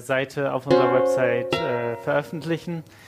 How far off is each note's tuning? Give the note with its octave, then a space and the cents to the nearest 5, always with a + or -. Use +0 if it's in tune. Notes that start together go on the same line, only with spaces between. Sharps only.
C#4 +0 F#4 -25 C5 +0
A#4 +15 E5 +45 A#5 +0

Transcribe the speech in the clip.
Seite auf unserer Website äh, veröffentlichen.